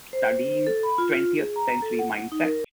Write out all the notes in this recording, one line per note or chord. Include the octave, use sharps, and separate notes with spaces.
C5
A4
B5
F4
G#4
A#5
A4
F#5
D#4
A#4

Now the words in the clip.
studying 20th century mindsets